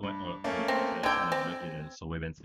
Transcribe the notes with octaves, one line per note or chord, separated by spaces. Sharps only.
G2
A3 A#3 C#4
C4
D3 G5 E6 G#6
C4